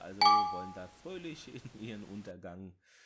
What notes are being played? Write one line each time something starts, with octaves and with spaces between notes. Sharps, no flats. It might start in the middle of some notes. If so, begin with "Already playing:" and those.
G#5 D6